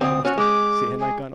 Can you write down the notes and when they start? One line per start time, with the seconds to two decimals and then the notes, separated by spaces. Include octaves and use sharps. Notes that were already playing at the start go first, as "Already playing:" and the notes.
0.01 D2 C4 D#6
0.25 C#4 F#4
0.38 G#3 D6
0.99 G#4